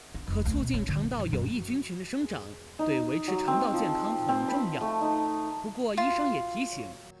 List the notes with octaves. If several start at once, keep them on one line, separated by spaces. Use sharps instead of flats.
D4
F1
D2
B2
C#4
D3
D3
F#2
F#2
D#4
F#3
C4
F3
C4
B5
A3
D#4
F4